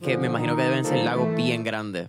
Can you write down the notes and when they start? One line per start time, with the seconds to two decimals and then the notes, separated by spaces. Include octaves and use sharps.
0.01 G#2 D3 F3
0.36 D#3 D#4
0.83 A#2 D#3 F3 G3 A#3 A4
1.14 E3 A3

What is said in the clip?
que me imagino que deben ser lagos bien grandes,